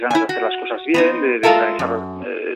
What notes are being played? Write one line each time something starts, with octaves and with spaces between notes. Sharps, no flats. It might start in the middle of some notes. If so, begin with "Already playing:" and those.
E4 G#5
F#4
B3 C4 D#4
G#3 F4 A4 A#4 E5
F#2